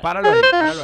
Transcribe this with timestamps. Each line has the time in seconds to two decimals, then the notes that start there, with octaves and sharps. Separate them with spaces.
0.24 G#4
0.33 A#4
0.43 C5
0.52 F4
0.61 D#4